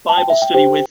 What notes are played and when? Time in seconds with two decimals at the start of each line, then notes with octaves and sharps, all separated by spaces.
0.09 A5
0.17 G5
0.30 E5
0.42 G5
0.54 G4 C5 G5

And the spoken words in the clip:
Bible study with